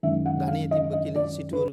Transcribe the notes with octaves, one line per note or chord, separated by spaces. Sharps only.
F#2 D#3 G#3 E5
F#5
F5
D#5
D#5
D5
B4